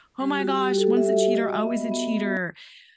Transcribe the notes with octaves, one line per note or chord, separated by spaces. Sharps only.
G3 G4
F#4
G3
G4
F#4 A4
E5
F#4
F#4 D#5
E5
B3
B3
F#4